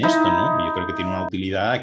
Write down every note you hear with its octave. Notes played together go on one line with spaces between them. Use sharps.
D#4 E4